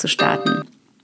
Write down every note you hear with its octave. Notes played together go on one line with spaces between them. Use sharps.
G4 D5 F5 D#6 G6
D#6 G6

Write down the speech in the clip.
zu starten.